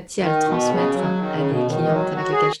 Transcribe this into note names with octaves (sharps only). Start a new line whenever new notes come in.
D#3
B2
C#3
F#3
D#3
C#3
B2
D#3
G#3
F#3
F#4
G#4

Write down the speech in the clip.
petit à le transmettre à des clientes avec lesquelles je